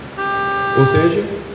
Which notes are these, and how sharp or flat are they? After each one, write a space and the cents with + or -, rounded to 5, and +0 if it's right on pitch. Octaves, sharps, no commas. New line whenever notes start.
G4 +15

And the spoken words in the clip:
Ou seja,